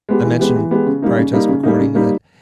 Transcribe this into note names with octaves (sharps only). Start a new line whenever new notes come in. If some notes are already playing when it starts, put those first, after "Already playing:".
G#3 B3 G4
E3
G#3 B3 G4
E3
G#3 B3 G4
C#3
G3 A#3 D#4
C#3
G3 A#3 D#4
C#3
G3 A#3 D#4
C#3
G3 A#3 D#4